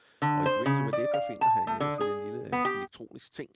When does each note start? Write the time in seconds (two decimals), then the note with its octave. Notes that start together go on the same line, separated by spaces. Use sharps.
0.22 D3
0.46 C5
0.66 C#3
0.93 D5
1.14 F5
1.41 A5
1.67 A3
1.80 D3
2.01 G#4
2.52 B3
2.65 G4